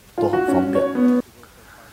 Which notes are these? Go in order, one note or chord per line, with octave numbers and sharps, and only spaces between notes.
F4
F#4
C#4
C#5
B3